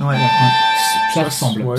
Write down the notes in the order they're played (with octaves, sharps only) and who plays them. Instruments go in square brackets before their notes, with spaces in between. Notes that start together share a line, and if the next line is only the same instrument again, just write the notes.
[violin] G5 A5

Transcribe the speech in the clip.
Ouais. Ouais. Ouais. Ça Ça, ressemble.